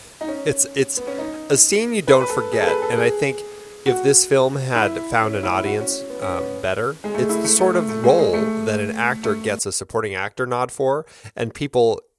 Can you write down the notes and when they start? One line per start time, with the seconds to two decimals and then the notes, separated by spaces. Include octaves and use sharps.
0.21 D#4
0.28 C#4
0.97 B3
1.07 C#4
1.19 D#4
2.07 B4
2.20 B4
2.29 A4
2.52 G#4
2.61 A4
2.67 B4
2.82 A4
2.97 G#4
3.86 F#4
4.76 E4
5.21 C#4
5.43 E4
5.65 F#4
5.80 C#4
6.10 B3
6.22 C#4
6.34 B3
7.04 G#3
7.14 A3
7.29 E4
7.44 A3
7.59 A3
7.74 A3
7.89 A3
8.04 G#3
8.19 G#3
8.33 A3
9.23 A3